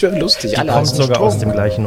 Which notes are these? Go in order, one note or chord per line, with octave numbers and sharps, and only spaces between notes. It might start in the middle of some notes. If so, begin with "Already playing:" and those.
D#5
C#5
C5
A2 C5
C3
E5
D#5
G#2
F#2 D#5
C5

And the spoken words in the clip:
schon lustig. Die Alle kommt sogar aus Strunk. dem gleichen